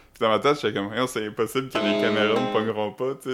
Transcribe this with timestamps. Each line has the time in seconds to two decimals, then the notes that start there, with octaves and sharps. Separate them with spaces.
1.75 F3 G#3 D#4 E5
2.36 C4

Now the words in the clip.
Puis dans ma tête, j'étais comme c'est impossible que les caméras me pogneront pas.